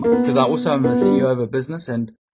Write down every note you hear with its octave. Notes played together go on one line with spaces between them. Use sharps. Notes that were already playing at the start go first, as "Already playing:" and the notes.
A#3
B3
B3
G3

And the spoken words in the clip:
because I also am a CEO of a business and